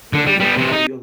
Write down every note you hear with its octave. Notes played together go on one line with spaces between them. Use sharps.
D3
G3
G3 B3
C3 E3
D#4